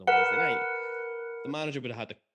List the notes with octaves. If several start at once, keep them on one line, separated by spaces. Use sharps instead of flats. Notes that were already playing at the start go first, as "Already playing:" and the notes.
A#4 B4 F#5